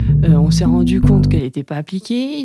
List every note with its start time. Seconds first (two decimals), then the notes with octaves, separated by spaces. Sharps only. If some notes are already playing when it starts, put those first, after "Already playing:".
Already playing: B1 A2
0.08 D3
0.27 E3
0.66 B3
1.03 G1 G2 D3 B3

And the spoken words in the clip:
euh, on s'est rendu compte qu'elle n'était pas appliquée.